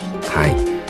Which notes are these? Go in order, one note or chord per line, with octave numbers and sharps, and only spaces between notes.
F#3
G4
F#4 G#4 A4
F4 G5